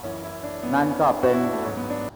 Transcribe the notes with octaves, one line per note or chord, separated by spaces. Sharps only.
F#2 E3 C#4
E4
D4
B3
C#4
D4
F#4
E4
D4
A3
G#2 F#3 C#4
B3
D4